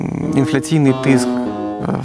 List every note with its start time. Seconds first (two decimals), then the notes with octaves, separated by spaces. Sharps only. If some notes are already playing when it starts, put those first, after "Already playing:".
0.22 D3
0.28 D#3
0.87 C3
1.07 B2
1.26 B2
1.45 G#2